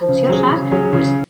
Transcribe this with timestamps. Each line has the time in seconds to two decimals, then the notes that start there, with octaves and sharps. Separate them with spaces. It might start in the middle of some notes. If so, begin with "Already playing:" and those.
Already playing: F3
0.09 C#3
0.29 F#3 C#4 G#4
0.51 C#3
0.71 F#3 C#4 G#4
0.93 C#3